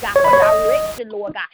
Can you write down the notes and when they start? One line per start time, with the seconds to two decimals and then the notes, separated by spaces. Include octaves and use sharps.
0.16 C#5
0.24 B5
0.33 C#5
0.42 D#5